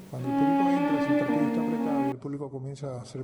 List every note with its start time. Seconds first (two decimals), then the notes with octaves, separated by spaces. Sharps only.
0.24 C#4
0.76 D4
1.28 A#3
1.79 C#4